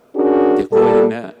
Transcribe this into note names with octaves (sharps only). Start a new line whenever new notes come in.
C#4 D4 F#4 G#4 A#4
A#2 G3 A4